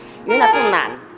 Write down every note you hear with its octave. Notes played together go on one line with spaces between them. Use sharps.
A#4
A4
G#4 A#4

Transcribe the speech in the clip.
原来不难，